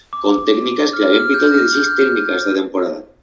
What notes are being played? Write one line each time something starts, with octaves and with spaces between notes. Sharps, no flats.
D6
F6
F6
G6
F6
G6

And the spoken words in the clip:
con técnicas que le habían pitado 16 técnicas esta temporada.